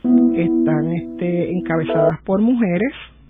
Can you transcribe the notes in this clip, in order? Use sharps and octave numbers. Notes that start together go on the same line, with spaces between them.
B3 E4
A4 B4 E5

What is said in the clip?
están este, encabezadas por mujeres,